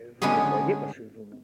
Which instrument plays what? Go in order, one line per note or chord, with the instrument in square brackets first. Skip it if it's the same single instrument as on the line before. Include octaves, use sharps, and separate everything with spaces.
[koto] D3 G#3 B3 C#4 G#4